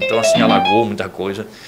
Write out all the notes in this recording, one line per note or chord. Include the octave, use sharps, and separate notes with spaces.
C5
C#5
E5
F3 A#3 C#4 F5
G5
G#5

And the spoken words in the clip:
Então, assim, alagou muita coisa.